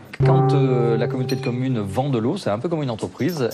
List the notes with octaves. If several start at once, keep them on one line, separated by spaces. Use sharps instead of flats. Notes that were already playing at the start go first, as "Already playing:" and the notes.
C#3 G4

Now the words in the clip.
Quand euh, la communauté de communes vend de l'eau, c'est un peu comme une entreprise.